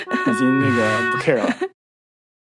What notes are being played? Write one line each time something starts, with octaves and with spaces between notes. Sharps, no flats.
F#4
F#4